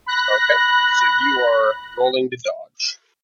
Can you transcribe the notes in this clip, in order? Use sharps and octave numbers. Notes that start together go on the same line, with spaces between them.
B5 F#6 A#6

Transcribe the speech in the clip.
Okay. So you are rolling to dodge.